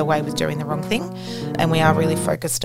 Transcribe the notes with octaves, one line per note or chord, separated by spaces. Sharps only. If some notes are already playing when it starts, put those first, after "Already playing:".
Already playing: D3 F#3 G#3 D#4
A#3
B3
A#3
A#3
F#3
A#3
D3
B2
G#3
G#2 D#3 F#3 A#3
F3
F3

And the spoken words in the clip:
away with doing the wrong thing. And we are really focused